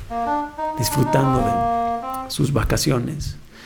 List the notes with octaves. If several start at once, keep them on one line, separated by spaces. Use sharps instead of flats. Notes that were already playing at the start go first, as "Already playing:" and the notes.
A#3
D4
D#4
D#4
D4
D#4
C4
A#3
C4